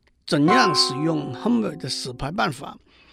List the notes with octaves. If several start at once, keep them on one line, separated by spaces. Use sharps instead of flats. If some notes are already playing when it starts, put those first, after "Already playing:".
C4 F#4